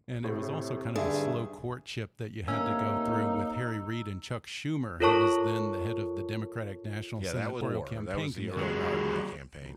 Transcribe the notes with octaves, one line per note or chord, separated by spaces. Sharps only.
A2 C3 A3
G2 D3 A3 G#4 E5
C3 A3 A#3 C#4 D#4 E6
F4 A4 A#4 C#5 A5 C#6
F#3 G#3